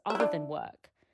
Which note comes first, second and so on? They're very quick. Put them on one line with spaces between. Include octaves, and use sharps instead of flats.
E5 E4 D4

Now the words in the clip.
other than work,